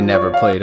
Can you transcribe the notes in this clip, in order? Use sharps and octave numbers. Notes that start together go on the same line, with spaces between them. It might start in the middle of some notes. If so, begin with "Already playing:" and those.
Already playing: F3
C#5
F5